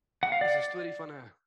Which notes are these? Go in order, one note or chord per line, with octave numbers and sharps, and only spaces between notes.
F#5
F5
D5